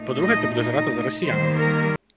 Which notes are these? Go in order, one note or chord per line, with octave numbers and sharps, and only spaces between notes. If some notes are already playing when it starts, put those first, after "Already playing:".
Already playing: A#2 A3 D#4
D#5
D#5
D#3 G3 A#3 C5
A#4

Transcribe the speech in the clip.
По-друге, ти будеш грати за росіянина.